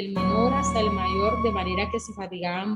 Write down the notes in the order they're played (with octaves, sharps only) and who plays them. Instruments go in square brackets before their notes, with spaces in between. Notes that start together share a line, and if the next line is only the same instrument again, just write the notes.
[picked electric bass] D#1 F#3 [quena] C#6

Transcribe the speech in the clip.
el menor hasta el mayor, de manera que se fatigaban